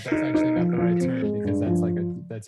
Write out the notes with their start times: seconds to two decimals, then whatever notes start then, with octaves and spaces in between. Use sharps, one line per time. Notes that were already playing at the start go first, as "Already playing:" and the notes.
0.12 D#4
0.34 D#4
0.56 F3
0.78 F3
1.00 C4
1.22 G#3
1.44 G2
1.66 F3